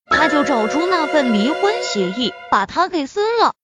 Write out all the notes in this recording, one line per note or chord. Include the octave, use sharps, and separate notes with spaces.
F#4 B4 C#5 D#5 F5 E6 G#6 A6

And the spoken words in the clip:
他就找出那份离婚协议，把他给撕了。